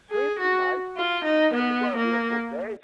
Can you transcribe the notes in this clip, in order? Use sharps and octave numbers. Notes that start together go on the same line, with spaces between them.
G#4
F#4
F4
D#4
B3
A#3